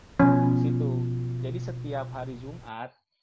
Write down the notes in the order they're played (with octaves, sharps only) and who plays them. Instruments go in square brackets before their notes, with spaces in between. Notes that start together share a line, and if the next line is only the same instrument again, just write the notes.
[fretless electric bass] B2 F3 [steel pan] C#4